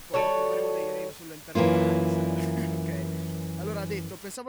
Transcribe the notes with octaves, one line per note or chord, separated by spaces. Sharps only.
G3 F#4 A4 C#5
F#2 E3 G3 A#3 F4